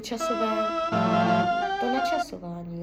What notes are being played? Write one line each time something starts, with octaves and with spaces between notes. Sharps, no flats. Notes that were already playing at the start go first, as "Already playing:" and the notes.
E4 E5
A2 F3 A3 E4 F5
E5
F4 F5
G5
F4 F5
G4 G5
F4 F5